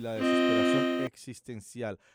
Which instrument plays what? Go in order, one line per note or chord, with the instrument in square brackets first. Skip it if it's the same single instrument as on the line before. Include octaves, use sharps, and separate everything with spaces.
[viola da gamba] C4 F4 D#5